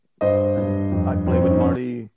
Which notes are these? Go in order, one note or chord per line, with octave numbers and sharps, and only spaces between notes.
G2 C5 D#5
G2
F2
F2 C4
C#4
D#4
C#4